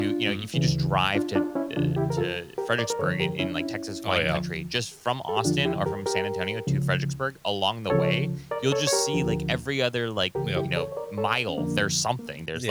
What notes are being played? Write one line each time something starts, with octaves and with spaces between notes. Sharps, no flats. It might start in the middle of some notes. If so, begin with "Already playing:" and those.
Already playing: D4 F4
D2 C#3 E3
D4 F4
D4 F4
C#4 E4
E2 C#3 E3 D4 F4
E4 G4
A#4
F4 A4
G4 A#4
A#4 D5
A#4
G2 D3 F3 A4 C#5
G4 A#4
C#4 E4
D4
C#4 E4
D2 D3 F3
A4
G4
E2 D3 F3 D4 F4
E4 G4
G4 A#4
G4 A#4
C#2 C#3 F3
C#2 C#3 F3 A4 C#5
A#4 D5
A4 C#5
C#5
G4 A#4
D2 D3 F3
C#2 C#3 E3 G4 A#4
E4 G4
A4 C#5
C#5
A#4 D5
A4 C#5
C#4
F2 D3 F3 A#3 D4
A#3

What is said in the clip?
to you know mm-hmm. if you just drive to Uh, to Fredericksburg in, in like Texas wine oh, yeah. country, just from Austin or from San Antonio to Fredericksburg, along the way, you'll just see like every other like yep. you know mile there's something. There's yeah.